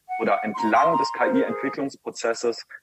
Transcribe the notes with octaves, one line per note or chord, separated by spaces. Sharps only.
F#5
C6
A#5
C6
A#5
C5
A#4
G#4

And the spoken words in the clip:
oder entlang des KI-Entwicklungsprozesses